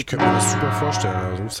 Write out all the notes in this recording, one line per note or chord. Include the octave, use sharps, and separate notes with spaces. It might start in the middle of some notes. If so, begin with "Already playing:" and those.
A#1 G#2 F#3